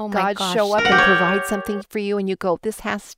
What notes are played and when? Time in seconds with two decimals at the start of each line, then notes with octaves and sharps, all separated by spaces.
0.78 A#4
0.85 F#5
0.92 G4
0.98 C#5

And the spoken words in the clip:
Oh my God show up and provide something for you, and you go, "This has